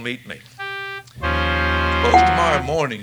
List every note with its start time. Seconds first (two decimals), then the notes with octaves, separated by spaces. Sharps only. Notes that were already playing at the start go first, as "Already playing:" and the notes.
0.59 G4
1.22 D#2 F3 C#4 C5
2.14 F3 F#3 F#5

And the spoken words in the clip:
to meet me. Suppose tomorrow morning